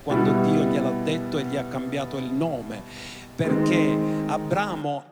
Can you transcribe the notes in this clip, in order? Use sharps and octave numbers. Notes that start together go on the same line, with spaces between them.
B2 G3 B3 E4
D#3 G#3 C4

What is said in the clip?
quando Dio gliel'ha detto e gli ha cambiato il nome, perché Abramo,